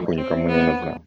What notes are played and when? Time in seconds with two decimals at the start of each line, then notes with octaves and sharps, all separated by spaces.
0.17 C4
0.48 B3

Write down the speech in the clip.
нахуй никому не нужна.